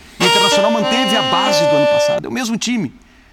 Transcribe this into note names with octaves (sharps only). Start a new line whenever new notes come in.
A#4
D4
C4
D4